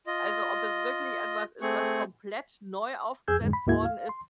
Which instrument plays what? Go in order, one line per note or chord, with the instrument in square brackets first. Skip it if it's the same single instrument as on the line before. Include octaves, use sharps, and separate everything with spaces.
[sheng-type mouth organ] F4 D#5
A3 C4 G#4 C#6
[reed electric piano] F2 G#4 E6 G6 G#6
F2 G#2 D3 G#3
B5
D2 G#2 A#3 E4 F#4 G#6
F5
C6